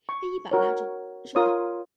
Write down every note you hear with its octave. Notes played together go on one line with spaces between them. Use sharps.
C#6
F#4 A#4 C#5
F4 A#4 C#5 D#6